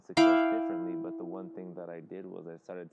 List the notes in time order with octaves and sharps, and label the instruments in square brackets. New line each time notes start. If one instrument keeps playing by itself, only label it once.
[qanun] E4 F5 G5 D6